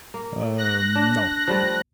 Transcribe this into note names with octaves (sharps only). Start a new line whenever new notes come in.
A#3
F#6 A#6
D4
F3 G3 A3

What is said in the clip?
No,